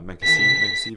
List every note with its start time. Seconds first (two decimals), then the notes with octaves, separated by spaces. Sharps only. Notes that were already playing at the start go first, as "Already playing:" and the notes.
0.24 B6